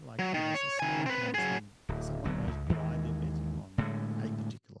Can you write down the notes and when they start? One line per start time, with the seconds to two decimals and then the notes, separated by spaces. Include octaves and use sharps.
0.19 F#3
0.34 D#3
0.54 C#5
0.79 D#3 G#5
1.06 C4 B4
1.34 F#3 G#4
1.89 D1
2.24 D1 B1 D3 F#3
2.47 C#2
2.69 D#2 D#3 E3 G#3
3.78 A2 D3 G#3